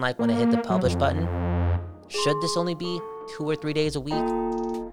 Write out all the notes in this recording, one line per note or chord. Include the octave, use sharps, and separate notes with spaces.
A#3
F#3
F2
G#4 C6
A4 C#6
A#3 F4 A4 D#5 G5 A#5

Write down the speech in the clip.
like when I hit the publish button? Should this only be two or three days a week?